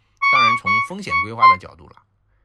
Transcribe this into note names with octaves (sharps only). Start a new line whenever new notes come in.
C#6
D6
C#6
C#6
C#6
C6